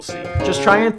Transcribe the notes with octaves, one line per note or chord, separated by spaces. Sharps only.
F3
F3
C#3 D#4
C#3
A#3 D#4